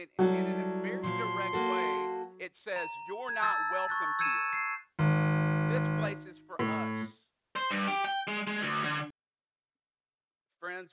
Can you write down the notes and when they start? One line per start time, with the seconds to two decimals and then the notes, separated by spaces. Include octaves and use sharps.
0.19 F#3 G3 E4 A4
1.04 A#2 F3 C6
1.53 A#3 F#4 A4
2.76 A#5
3.28 G#6
3.42 A5 E6 G6 A6
3.89 C#6 F#6 A6
4.19 E6 G6 G#6 C#7 D#7 E7
4.53 C7
4.99 G#1
6.59 A2
7.56 C5
7.71 G2
7.87 G4
8.05 G5
8.27 G#3
8.47 G#3
8.61 D2
8.84 D3